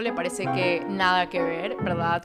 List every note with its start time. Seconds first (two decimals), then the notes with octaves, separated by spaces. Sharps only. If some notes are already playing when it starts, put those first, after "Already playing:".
0.07 B3 C4 G#4
0.43 C3 C4 E4 F5 G5 C#6
0.60 D4 F4 A#4 A#5
1.36 C#4 D#4 F#4 A#4 C#6
1.79 E2 G2 C3 G#3 A4